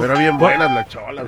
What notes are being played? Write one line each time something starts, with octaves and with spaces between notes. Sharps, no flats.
G5
G#5
G5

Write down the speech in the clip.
Pero bien ¿Cuál- buenas las cholas.